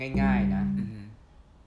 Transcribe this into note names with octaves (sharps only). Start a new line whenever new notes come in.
B1 E2 C#3 G3